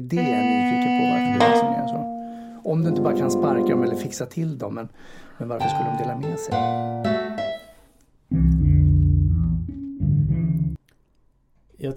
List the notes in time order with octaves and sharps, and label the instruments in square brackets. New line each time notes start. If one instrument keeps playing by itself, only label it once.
[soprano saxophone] B3
[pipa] A#3
[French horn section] G2 G#3 B3 F4 C5
[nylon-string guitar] D3 G5 A5
A4
A#2 B4 F5 F#5
A3 F#4 E5
E5
[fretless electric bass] C2 E3 C4
B1 F2 D3
A#1 E2
C#4
A1 D2 G2
D2 C#3 E3